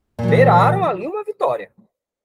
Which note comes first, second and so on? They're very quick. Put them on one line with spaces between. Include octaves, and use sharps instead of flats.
A#2 F#3 E3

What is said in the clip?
beiraram ali uma vitória.